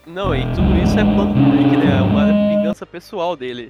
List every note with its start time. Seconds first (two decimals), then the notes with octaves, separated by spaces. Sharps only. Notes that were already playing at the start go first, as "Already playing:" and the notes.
0.24 E1
0.58 F1 C#2 F#3 G#3
0.83 A1 E2 G2 G#3
1.35 C3 C#4 D4
1.85 E2 G#2 F#3
2.11 G#3